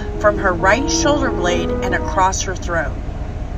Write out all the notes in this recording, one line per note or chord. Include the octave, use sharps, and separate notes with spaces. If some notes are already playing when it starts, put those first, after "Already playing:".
Already playing: G#3
E4
D#3
A#3
E4
A#2
G#3
B3
B4
D#4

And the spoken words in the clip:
from her right shoulder blade and across her throat.